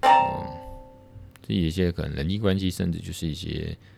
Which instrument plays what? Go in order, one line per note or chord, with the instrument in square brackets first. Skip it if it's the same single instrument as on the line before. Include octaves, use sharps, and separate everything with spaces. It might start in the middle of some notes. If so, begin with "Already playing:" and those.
[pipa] C4 D5 A5 A#5